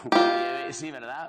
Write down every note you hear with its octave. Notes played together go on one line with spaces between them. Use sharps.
F4 G4